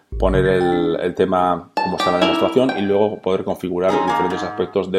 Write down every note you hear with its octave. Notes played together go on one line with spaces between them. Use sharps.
A1
C#3
A6
G5
D4
A5
G4
E4 A#4
G5
C4 C#4 D#4 G#4
G#2 A#3 G#5
G#2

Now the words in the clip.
poner el, tema como está en la demostración y luego poder configurar diferentes aspectos de